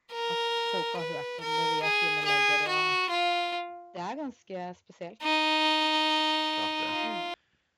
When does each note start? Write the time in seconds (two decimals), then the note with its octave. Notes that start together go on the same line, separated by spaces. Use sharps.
0.13 A#4
0.98 B4
1.41 A#4
1.83 G#4
2.25 G#4
2.68 F#4
3.10 F4
5.23 D#4
6.93 F4